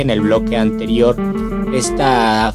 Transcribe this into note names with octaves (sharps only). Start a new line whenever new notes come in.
A3
G3
A3
G3
A3
F4
G4